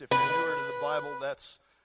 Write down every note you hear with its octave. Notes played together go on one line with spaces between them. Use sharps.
B4